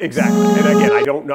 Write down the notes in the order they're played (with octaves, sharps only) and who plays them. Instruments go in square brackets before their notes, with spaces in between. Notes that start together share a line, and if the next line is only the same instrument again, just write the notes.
[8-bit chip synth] F#3 G#3 A#3 [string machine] G#4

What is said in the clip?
Exactly. And again, I don't know.